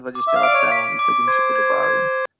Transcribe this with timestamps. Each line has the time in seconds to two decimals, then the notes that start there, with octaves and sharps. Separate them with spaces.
0.15 D6
0.27 E5
0.35 F5
0.43 D5 D7
0.54 C#5
0.72 B6
0.99 D6
1.27 C5 G#6
1.56 G#6
1.83 G#6